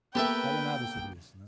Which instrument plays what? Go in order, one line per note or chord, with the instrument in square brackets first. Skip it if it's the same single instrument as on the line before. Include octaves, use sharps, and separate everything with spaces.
[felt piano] A#3 B3 [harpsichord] G4 A4 E5 [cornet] B4 [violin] G5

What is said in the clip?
sabe nada sobre isso, né?